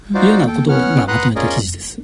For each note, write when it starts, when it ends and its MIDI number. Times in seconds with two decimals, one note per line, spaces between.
0.15 0.44 63
0.15 0.44 65
0.15 0.44 66
0.15 0.44 72
0.15 0.44 74
0.47 0.64 69
0.47 0.64 79
0.69 1.04 59
0.69 1.04 61
0.69 1.04 78
0.69 1.04 89
1.08 1.28 71
1.08 1.28 78
1.08 1.28 82
1.08 1.28 84
1.08 1.28 87
1.08 1.28 90
1.36 1.58 61
1.36 1.58 65
1.36 1.58 68
1.36 1.58 70
1.36 1.58 74
1.36 1.58 75